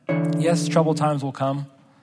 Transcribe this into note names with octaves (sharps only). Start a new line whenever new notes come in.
D3 E3 C#5